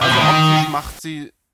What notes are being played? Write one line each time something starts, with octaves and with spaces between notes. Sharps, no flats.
C3
A2
D#3